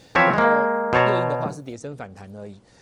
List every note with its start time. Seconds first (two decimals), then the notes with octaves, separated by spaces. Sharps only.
0.15 E3 F3 C4 C#5 E5
0.34 G#3 A#3
0.93 B2 C5 C#5 A5 A#5